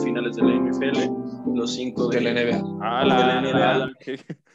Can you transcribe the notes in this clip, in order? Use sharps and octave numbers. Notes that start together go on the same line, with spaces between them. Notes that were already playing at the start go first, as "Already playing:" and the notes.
Already playing: D3 A3 C4 F4
E2 C3 G3 C4 F4
C2 B2 A3 E4 G4
E2 B2 B3 D4 G4
D2 C3 E3 G3
G2 E3 G3
F2 E3 G3
D2 D3 G3 D4 F4